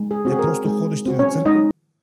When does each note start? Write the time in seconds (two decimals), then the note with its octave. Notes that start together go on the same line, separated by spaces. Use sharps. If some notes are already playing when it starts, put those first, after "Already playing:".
Already playing: G#3
0.11 G#4
0.25 C4 F#4
0.32 G#4
0.39 A#4
0.65 G#3 G#4
1.06 C4 F#4
1.19 C#4 C#5
1.45 G#3 D#4 D#5